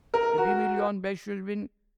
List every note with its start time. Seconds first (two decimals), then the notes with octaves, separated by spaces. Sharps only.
0.14 A#4
0.38 F#4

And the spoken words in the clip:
1 milyon 500 bin